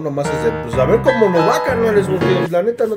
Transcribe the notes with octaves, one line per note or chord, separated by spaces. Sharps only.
D#2 D#4 A#4
C2
A5 B5 G6 G#6 B6
B4 D#5 G#5 A5 E6
F#1
C#3 A3 A#3 C#4 F4 F#4